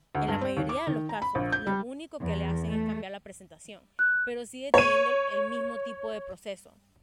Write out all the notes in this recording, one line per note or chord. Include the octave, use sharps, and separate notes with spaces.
D2
G2
C4
D#2
D6
D#3
A#5
B5
A#1
G6
G3
E2
A3
F#6
C#5 D#7